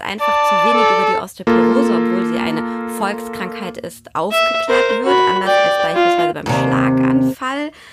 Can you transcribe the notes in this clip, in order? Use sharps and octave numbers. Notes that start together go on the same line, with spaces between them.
D5 A5
A4
A#3 F4 A4
E5
A#4 C5
F#4 B5
D5 G5
F4
D#2 C3